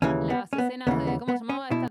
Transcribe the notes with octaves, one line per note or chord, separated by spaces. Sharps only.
D#2 C#3 E3 C#4
B3
C#4
B3
D#2 C#3 E3 B3
B3
B3
C#4
B2 E4